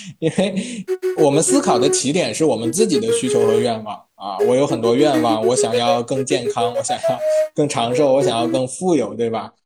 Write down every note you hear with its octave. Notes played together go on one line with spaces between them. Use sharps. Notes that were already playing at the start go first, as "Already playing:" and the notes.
F#4
F#4
F#4
G#4
F#4
E4
F#4
E4
F#4
G#4
A#4
G#4
G#4
E4
F#4
E4
D#4
D#4
F#4
G#4
B4
C#5
G#4
F#4
G#4
B4
C#5
F#5
E5
D#5
B4
F#4
E4